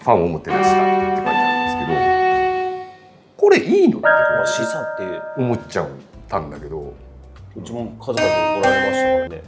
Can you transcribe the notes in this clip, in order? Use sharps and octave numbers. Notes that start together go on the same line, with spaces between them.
G3 F#4
B3 A5
F#4
D5 D#5 A#5 F6 G6 G#6
D#4
C4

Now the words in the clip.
ファンをおもてなしたって書いてあるんですけどこれいいのってこうまあ示唆って思っちゃったんだけどうちも数々怒られましたからね。